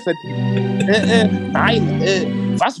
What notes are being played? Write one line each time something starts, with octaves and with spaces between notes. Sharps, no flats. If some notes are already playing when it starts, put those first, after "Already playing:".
Already playing: A#5
B2 G3 B3
G5
G2 F#3 B3 G5
F#2 D3 G3 A#3 G5
C#6
A#2 G3 B3 B5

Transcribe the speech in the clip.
verdient. Äh, äh, nein, äh, was